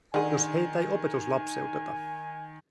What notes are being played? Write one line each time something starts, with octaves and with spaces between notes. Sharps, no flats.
D3 D#3 G#4 G#5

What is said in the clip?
jos heitä ei opetuslapseuteta.